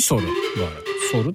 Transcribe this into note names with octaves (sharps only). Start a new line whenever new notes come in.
E4
F4
G4
A4
A4
G4
G4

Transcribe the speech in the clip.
soru bu arada. Soru